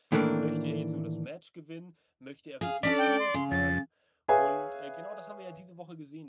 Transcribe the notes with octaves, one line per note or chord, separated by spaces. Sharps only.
A2 D#3 E3 A3 A#3 D4
G#4 F5
C#4 D4 A4 D5 B6
G5
C6
C#3
F2 A6
G#4 B4 C#5 E5 F5 G#5